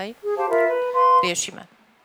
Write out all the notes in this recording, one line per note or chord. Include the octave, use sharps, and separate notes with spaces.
G#4
G4 C5 F5 A5
F4 A#4 E5 B5
B4 A#5
B4 F5 C6